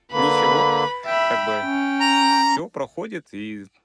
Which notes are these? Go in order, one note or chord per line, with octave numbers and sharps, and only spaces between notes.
D3 A#3 B4 B5
E5 G5 B5
C#4
A#5